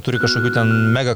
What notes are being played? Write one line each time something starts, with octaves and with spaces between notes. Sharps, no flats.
F#6
B3 F#4 F6
F#6
F#6
F6